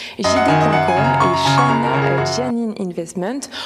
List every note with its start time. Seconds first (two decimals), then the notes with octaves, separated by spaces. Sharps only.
0.24 F#2 D#5
0.36 F#5
0.48 D#3 G#5
0.60 D#5
0.72 F#2 F#5
0.88 G#5
0.97 C#3
1.04 A#5
1.20 F#2 C#6
1.33 A#5
1.45 C#3 G#5
1.58 C#6
1.69 C#2 A#5
1.85 A#4
1.93 C#3
2.02 G#4
2.17 F#2 F#4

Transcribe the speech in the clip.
JD.com et China Jianin Investment